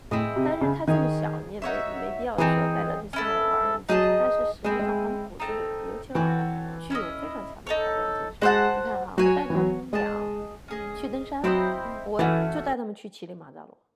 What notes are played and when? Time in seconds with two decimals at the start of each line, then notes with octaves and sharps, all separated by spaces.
0.11 A2 C4 E4 G#4 D#5
0.36 C3
0.61 C#3
0.87 D#3 G#4 C#5 G#5
1.62 D#4 F#4 C#5 E5
2.38 E3 C4 D#4 G#4
3.13 C#4 E4 A4
3.89 F#3 D#4 G#4 D#5 A5
4.64 G#3 C4 E4 G#4
4.79 G#3
5.40 A3 C4 D#4
6.15 E3 C4 F#4 A4 C#5
6.90 C#4 E4 A4 D#5
7.67 D#4 A4 C#5
8.42 G#3 F#4 C5 F#5 A5
9.18 F#3 F#4 C#5 G#5
9.50 E3
9.55 F#3
9.93 G#3 G#4 D#5 A5
10.68 C#4 G#4 D#5
11.43 F#3 C4 E4 C5 D#5
12.19 E3 A3 C#4 F#4